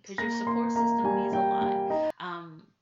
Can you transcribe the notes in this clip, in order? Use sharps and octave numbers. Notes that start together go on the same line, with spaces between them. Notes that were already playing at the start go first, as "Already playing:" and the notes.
A#3 A#6
A#3 C6
A#3 A#5
G3 G#5
G3 G5
G3 G5
D#4 A#5